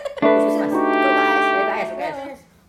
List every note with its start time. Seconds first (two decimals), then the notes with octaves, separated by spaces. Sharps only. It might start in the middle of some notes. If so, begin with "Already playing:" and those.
0.22 A3 D4 B4
0.72 D#4 F#4 G4